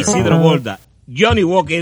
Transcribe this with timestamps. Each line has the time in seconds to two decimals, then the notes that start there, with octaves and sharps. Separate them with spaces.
0.07 G#3
0.13 B3
0.19 A#2
0.25 G#2
0.31 E3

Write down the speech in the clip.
Isidro Borda, Johnny Walker.